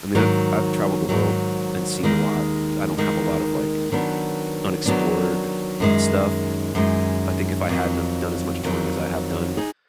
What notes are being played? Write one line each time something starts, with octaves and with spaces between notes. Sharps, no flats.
G#2 D#3 F#3
G#2 D#3 F#3
D#2 D#3 G#3 D#4
D#2 D#3 G#3 D#4
D#3 F#3 B3 D4
D#3 F#3 B3 D4
F#2 D#3 G#3
F#2 D#3 G#3
F2 D#3 F#3
F2 D#3 F#3
D#4 G#4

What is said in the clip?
I mean, I've I've traveled the world and seen a lot. I don't have a lot of like unexplored stuff I think if I hadn't have done as much touring as I have done,